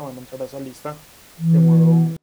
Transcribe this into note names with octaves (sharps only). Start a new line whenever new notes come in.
E3